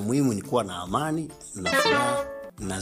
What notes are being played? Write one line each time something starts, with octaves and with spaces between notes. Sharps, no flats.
E5
C4
D5
A4
C#4